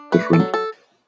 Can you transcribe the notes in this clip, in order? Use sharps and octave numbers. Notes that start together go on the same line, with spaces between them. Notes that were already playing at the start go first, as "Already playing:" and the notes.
Already playing: D4
A3 B4
A4
F#3
A4